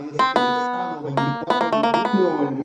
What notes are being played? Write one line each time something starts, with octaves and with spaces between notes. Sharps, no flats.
C4
B3
A#3
B3
A#3
A3
A#3
A#3
B3